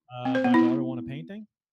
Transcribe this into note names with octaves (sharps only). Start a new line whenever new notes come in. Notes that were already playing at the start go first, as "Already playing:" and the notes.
C4
C5
B3
E4